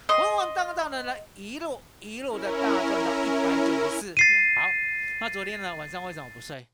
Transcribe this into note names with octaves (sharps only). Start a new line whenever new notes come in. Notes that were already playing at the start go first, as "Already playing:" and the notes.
D#5 C6
C#4 E4 A#4
A6 C7 D#7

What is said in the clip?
稳稳当当的呢，一路一路的大赚到一百九十四。好，那昨天呢晚上为什么不睡？